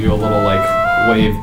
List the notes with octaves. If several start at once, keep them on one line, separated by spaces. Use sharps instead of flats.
E5
F5